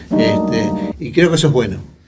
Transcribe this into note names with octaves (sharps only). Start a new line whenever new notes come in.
F#3 G3 A3 A#3 D4 D#4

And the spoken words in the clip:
este, y creo que eso es bueno.